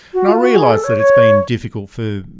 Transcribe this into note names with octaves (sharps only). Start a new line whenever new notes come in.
F#4
F4
F#4
G#4
A4
C#5
C#5